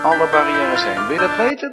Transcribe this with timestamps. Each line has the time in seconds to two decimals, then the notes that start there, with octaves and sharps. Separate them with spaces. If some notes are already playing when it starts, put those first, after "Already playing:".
Already playing: D4 E6 F6 G6 B6
0.12 G6 B6
0.33 E4 G6 B6
0.54 G6 B6
0.62 F4
0.76 F6 A6
0.97 D6 F6
1.18 D4 E6 G6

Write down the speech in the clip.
alle barrières heen. Wil je dat weten,